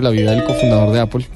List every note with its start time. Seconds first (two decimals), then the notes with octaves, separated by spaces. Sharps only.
0.18 B4
0.28 E5
0.38 D#4
0.49 D5
0.59 D#5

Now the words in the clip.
la vida del cofundador de Apple.